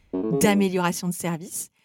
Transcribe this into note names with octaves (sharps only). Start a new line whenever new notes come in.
F#2
A2
C#3
G2